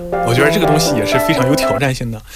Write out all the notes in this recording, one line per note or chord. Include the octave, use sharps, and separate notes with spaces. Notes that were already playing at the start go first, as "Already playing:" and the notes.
Already playing: F3
G4 D5 F5
E3 E4
G4 D5 F5
D4 B4
E5 A5
C4 B4
E5